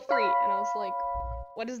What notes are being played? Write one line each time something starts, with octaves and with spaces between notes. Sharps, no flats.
C#5 F5 B5